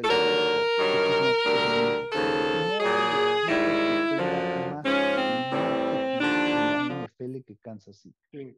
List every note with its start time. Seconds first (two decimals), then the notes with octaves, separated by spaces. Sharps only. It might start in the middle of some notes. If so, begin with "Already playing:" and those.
0.04 A4
0.08 D#2 D3 F#3 A#4
0.76 G2 D#3 F#3
1.44 D2 D3 G3
2.12 D#2 C#3 F3 A4
2.80 A#2 F#3 G#4
3.48 G#2 D#3 G3 E4
4.16 F#2 D3 F3
4.84 G#2 F3 C#4
5.18 C4
5.52 A2 E3 G3 C4
6.19 D#2 D3 F3 D4
6.88 D3 F3